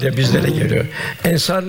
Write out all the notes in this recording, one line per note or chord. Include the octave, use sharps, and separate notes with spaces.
F#2
G2
F3
D#3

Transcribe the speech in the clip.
ya bizlere geliyor. Ensar